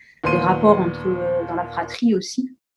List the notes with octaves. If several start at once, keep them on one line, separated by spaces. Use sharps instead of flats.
D#2 A#2 B3 C5 C6 D#7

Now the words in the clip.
les rapports entre dans la fratrie aussi